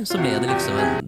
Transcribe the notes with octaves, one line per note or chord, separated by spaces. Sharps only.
F4
C3 F#4
F3
E2 G4
C3
C3 G#4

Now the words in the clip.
så ble det liksom en,